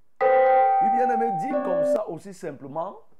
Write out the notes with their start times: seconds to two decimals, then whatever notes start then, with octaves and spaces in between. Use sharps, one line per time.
0.21 A4 B4 C5 G5 D#6 B6
0.46 G5
1.50 C4 D5